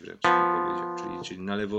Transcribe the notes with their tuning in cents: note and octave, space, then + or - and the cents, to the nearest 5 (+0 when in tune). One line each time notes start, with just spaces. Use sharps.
F3 +0 B3 +0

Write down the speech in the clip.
wręcz, bym powiedział. Czyli, czyli na lewo